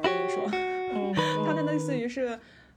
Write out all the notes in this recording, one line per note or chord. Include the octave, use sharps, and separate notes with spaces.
E4 F#4 G4 C#5
F#4
D#3 B4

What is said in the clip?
我跟你说，嗯，他那类似于是